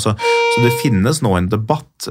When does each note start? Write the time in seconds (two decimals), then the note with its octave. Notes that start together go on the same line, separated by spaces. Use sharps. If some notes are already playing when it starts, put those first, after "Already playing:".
0.20 A#4